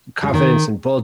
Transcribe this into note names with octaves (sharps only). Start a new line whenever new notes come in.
G#3
F4
D#3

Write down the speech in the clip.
confidence and bold